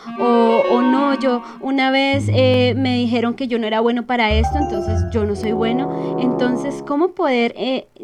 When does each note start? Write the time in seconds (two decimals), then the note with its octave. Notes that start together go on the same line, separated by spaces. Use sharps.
0.06 A#3
0.18 G4
0.33 C5
0.49 C#5
0.63 F#4
0.81 D#4
0.96 A#3
2.14 G#2
4.30 D2
4.44 G5
4.61 F4
4.74 E5
4.88 F2
5.35 C#2 E3 F#4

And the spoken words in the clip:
O, o no, yo una vez eh, me dijeron que yo no era bueno para esto, entonces yo no soy bueno. Entonces, ¿cómo poder, eh,